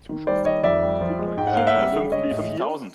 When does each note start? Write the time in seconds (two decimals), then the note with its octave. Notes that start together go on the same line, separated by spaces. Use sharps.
0.09 D#3
0.27 G3 C5 D5
0.45 D#3 C#5 D#5
0.63 F2 D5 E5
0.82 G3
1.01 F3
1.19 G#3
1.37 G#2 G5
1.47 F#5
1.56 A#3 F5
1.66 E5 F#5
1.75 G3
1.94 G3
2.12 G#3 C#5 D#5
2.31 A2